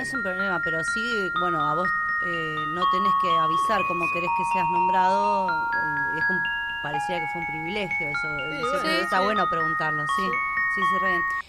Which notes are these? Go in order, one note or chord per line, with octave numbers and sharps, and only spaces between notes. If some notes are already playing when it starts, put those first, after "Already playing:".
Already playing: A#6
F6
F6
A#6
F6
F6
D#6
D#6
A#6
A#6
F7
D#6
C#6
C#6
C#6
C#6
D#7
D#7
A#5
A#5
A#5
A#5
A#5
F6
G#6
G#6
G#6
F7
F7
G#5
C#7
C#7
C#7
C#7
F6
F7
D#6
A#6
D#6
D#6
A#6
A#6
C#6
C#7
A#6
C#6
A#6